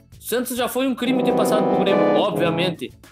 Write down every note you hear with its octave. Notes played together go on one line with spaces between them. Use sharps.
D#3 E3 F#3 G3 B3 C4
D3 F3 G#3 B3 D#4 D5
G#2 C#3 E3